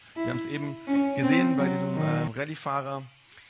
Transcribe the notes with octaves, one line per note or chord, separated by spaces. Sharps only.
E4
C#4
C4
F#3
D#3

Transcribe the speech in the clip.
Wir haben es eben gesehen bei diesem äh, Rallyefahrer.